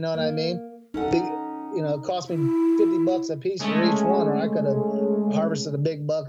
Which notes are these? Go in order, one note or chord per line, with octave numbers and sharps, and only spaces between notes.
A#3
C#4 D#4 A4 F#5
E4
C#3 G#3 A3 C#4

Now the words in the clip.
know what I mean? The, you know, it cost me 50 bucks a piece for each one, or I could have harvested a big buck